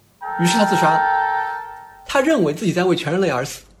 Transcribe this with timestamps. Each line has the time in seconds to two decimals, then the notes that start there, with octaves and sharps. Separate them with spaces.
0.23 A4 A#4 G5 A#5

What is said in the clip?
于是他自杀了。他认为自己在为全人类而死，